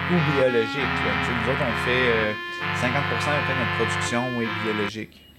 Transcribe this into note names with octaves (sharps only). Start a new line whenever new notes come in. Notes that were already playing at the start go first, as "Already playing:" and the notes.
Already playing: F#2 C#3 F3
C#4
C#4
E2 C#3 F3 C4
F4
G2 D3 F3
G#2 F3 E4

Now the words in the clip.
Ou biologique. Là. Nous autres, on fait euh, 50% à peu près de notre production est biologique.